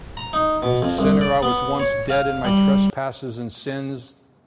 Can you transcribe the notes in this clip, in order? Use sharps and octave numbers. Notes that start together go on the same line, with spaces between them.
A#5
D#4
B2
F2
C2
D5
B3
C#5
F5
G3